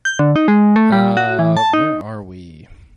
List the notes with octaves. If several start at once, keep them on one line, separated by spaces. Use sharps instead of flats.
G6
D3
D#4
G#3
A3
G3
F#4
E3
A5
D#4